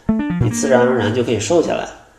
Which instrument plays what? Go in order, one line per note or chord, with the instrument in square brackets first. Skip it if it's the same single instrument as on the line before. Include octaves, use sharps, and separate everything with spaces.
[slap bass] A3
D4
F3
A#2
A#3